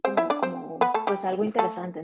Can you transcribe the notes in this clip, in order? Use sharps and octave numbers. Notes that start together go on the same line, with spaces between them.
C4 C5
E4 E5
D4 D5
C4 C5
B3 B4
A3 A4
G3 G4
A3 A4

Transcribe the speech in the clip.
como, como, pues algo interesante,